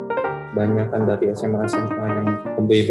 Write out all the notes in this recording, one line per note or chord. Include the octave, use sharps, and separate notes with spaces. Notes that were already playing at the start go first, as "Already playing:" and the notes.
Already playing: C3 G3 A#3
A#4
C5
D2 G4 A#4
C3 G3 A#3
G2
D3 G3
F4
G2 D#4
D#4
D3 G3 D#4
D#4
A#2 D4